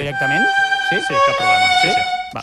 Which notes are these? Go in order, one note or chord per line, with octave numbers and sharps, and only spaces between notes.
G5
C#5
F#5